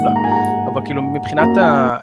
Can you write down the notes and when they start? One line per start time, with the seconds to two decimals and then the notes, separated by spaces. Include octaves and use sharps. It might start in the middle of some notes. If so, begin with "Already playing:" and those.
Already playing: G#2 D#3 A#3 F#5
0.16 A#5
0.24 G#5
0.31 A#5
1.38 F#2 F#3 A#3 A#5
1.62 G#5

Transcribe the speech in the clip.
בלה. אבל כאילו, מבחינת ה...